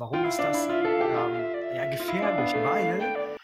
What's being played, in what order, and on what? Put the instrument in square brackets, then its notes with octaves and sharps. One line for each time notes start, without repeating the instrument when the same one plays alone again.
[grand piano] F4 [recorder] G5
[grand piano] E4 [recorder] F5
[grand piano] D4
E4
[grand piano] F4 [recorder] E5
[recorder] F5
[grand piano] A4 [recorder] E5
[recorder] F5
[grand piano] G4
[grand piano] F4 [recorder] F5
[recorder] F5
E5
D5
E5
[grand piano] F4
[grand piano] E4 [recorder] F5
[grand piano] D4
B3
A3
[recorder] G5
D5